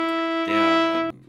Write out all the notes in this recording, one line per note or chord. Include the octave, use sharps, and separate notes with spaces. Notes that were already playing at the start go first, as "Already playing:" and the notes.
Already playing: E4
E4